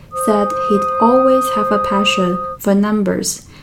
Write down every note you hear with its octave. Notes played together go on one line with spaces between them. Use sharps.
C5 D#6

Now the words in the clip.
said he'd always have a passion for numbers